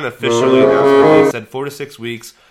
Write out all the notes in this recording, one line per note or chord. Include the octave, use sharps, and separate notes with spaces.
A#2
C3
C#3
C#3
D#3